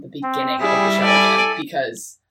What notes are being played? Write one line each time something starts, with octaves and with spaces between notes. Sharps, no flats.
C4
G3 E4 G#4
A4 D5 G#5